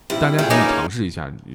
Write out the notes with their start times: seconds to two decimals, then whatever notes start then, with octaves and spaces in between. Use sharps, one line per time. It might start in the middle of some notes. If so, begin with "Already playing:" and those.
0.10 C3 G3 E4
0.38 A3 B3 F4 G#4 G5
0.50 D#2 A#3 C#4 D#4 G#5 D6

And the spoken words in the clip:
大家可以尝试一下，